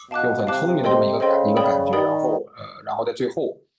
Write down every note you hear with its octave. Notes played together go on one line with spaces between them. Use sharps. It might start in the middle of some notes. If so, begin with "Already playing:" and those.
B2 F5 A5 D6 F#6
C3 F5 A5 D6 F#6
A4 C5 D#5 G5 C6
C#3 A4 C5 D#5 G5 C6
A#4 D5 G5 B5 D#6
D#3 A#4 D5 G5 B5 D#6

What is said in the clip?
又很聪明的这么一个感一个感觉。然后呃，然后在最后